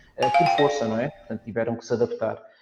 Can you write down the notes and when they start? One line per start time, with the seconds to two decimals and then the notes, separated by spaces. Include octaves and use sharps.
0.23 G#5
0.34 F5
0.46 G5
0.58 D5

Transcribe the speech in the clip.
uh, por força, não é? Portanto, tiveram que se adaptar.